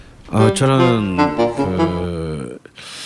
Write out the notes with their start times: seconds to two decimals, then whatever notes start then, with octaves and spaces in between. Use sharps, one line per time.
0.39 G3
0.78 F3
1.18 D3
1.38 A#2
1.58 C#3
1.78 E3